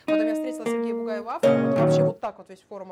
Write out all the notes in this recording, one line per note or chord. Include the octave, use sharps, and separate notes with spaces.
D#4
A#3
A#2 C#3 A#3 C#4 D#5
A#2 D#3 F#3